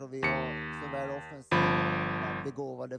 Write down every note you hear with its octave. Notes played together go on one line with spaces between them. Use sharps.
D#2 C#7
G1 F3 B5